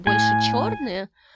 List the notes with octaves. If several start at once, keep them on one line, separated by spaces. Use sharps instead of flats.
A2 G#5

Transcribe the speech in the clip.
больше черные,